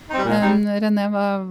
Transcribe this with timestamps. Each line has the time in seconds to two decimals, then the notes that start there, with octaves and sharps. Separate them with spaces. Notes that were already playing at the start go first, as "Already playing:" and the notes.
0.10 G3 C4 D#4
0.25 A#2
0.40 G3 C4 D#4